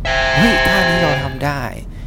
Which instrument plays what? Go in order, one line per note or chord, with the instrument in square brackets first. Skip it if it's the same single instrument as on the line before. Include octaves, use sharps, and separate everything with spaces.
[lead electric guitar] C5 E5 [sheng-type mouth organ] G5 G#5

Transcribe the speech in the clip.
เฮ้ยท่านี้เราทำได้